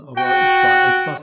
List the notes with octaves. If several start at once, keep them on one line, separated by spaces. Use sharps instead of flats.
F#4 G5